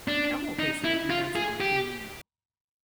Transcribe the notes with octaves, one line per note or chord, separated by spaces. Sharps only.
D4
D#4
E4
F4
G#4
G4